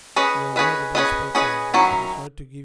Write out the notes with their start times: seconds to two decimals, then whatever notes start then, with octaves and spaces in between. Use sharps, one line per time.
0.16 C#4 G#4 B4 D#5
0.56 C#4 G#4 B4 D#5
0.95 C#4 G#4 B4 D#5
1.35 C#4 G#4 B4 D#5
1.74 D#3 F#3 C#4 E4